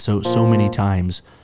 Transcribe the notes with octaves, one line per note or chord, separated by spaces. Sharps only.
A#2 F3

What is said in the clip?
So, so many times